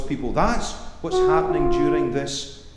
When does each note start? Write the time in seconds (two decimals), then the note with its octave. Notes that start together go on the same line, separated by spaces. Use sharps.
1.12 F#4
1.48 F4